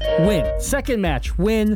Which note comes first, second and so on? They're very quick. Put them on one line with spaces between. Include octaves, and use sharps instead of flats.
D#5 C#5 A#4